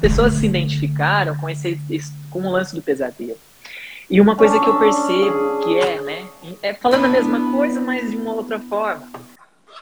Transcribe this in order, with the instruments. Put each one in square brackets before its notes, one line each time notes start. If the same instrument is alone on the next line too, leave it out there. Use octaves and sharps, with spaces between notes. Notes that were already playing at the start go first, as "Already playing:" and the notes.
[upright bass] D3 A3
[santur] C#4 D4
E6
G#4
[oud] B3 D4 E4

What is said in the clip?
pessoas se identificaram com esse, com o lance do pesadelo. E uma coisa que eu percebo que é, né, é falando a mesma coisa, mas de uma outra forma